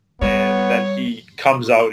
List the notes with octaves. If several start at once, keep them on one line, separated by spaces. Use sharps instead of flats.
G3 B3 C#5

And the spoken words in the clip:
and then he comes out.